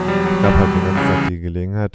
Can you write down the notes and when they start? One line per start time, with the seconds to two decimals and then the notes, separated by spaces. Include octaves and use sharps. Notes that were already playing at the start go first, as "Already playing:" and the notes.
Already playing: E2 B2 F#3
0.08 G3
0.26 F#3
0.43 E2 B2 G3
0.95 C#2 C#3 E3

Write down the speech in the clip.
Gab halt den ganzen Tag die Gelegenheit.